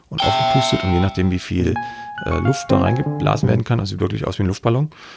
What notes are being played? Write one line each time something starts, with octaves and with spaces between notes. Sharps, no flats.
E5 G5
A#2
G#5
F#6
C#6
F5
C4
G#5
D3
G2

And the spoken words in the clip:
und aufgepustet und je nachdem, wie viel äh, Luft da reingeblasen werden kann, also wirklich aus wie ein Luftballon,